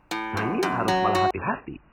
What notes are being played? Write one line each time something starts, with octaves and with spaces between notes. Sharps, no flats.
A2
F#2
F#2
F#3
F#4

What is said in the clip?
Nah ini yang harus malah hati-hati.